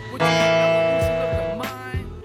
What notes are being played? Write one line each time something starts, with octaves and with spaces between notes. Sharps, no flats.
E3 A#3